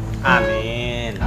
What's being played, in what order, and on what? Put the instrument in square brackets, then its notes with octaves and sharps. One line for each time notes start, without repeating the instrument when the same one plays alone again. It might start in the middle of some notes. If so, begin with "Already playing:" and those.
[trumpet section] C#5